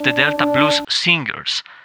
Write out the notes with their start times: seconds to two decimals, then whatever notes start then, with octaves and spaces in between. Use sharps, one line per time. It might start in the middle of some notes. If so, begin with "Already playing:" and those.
Already playing: D4
0.38 D4